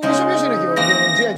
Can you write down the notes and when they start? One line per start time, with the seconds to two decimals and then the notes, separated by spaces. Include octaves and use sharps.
0.02 C#3 G#3 D#4 C5
0.76 E3 A#3 C4 A#6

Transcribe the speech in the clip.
Πίσω ποιος είναι εκεί, ο, ο G.I.